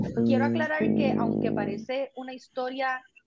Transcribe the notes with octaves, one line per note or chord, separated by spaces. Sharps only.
A#2 A#3
G#1 A3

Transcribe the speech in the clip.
quiero aclarar que aunque parece una historia